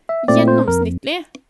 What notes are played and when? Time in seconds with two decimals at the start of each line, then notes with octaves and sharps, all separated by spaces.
0.09 E5
0.28 A#2 A3 C4 D5
0.48 C5
0.68 F2 A#4